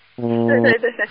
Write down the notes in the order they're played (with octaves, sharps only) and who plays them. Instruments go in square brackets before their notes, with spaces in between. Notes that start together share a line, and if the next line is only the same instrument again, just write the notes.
[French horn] A#2